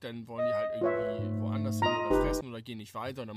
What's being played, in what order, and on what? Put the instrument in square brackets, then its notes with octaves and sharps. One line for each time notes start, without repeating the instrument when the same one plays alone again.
[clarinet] D#5
[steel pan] F4 C#5 E5 [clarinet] B4
[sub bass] G#2 [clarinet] A3
[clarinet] F4 [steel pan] D#5 A#5
[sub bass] F#1 [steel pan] D#4 G4 B4